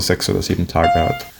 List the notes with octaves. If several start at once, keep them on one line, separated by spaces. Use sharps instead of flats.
F5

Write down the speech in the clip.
sechs oder sieben Tage hat.